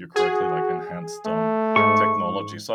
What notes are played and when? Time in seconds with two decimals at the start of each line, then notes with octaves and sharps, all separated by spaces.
0.16 F#4 G#4
1.26 A3
1.76 G#2 C#6